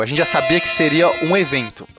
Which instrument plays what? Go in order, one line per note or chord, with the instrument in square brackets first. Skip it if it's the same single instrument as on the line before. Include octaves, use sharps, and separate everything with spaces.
[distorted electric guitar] F4 [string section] E5